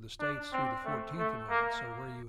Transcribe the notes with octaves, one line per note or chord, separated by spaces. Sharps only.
D4
C4
A3
A3
A#3